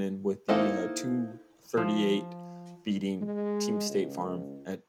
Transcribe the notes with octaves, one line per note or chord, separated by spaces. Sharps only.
A#3 D#4 E4 A4 C5
F3
G#3
C#2